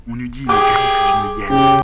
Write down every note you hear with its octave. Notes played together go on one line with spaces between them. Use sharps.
G4 G#4 D6
C#3 G4